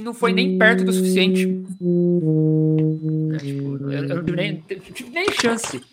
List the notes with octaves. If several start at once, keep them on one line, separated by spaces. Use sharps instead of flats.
F#3
F3
D#3
D#3
C#3
C#3
D#3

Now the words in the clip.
não foi nem perto do suficiente. Né, tipo, eu, eu não tive nem, tive nem chance.